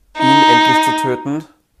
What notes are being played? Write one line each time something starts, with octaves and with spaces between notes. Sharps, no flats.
D#4